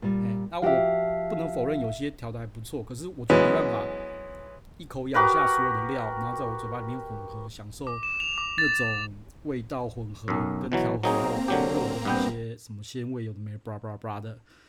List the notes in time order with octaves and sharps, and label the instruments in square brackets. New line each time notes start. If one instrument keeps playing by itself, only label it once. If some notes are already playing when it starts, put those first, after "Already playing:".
[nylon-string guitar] A#2 G3
[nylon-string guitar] F3 F#4 G4 [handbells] E5 F5
[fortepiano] E3 F#3 G#3 B3 C#4
[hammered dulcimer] F#4 G4 A#4 B4
[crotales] D6
E7
F7
D6
A6
[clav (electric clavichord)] B1 F#2
B2 E3 F#3
[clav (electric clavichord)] F#3 D#4 G#4 [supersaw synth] A#3 C4 A#5
[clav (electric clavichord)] D3 F#3 G4
G2 B3 G5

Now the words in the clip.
嘿，那我不能否认有些调的还不错，可是我就没办法一口咬下所有的料，然后在我嘴巴里面混合享受。那种味道混合跟调和，还有肉的那些什么鲜味，有的没有，布拉布拉布拉的，